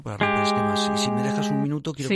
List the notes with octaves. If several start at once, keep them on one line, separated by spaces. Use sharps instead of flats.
G#3 G4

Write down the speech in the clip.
Para romper esquemas. Y si me dejas un minuto, quiero Sí.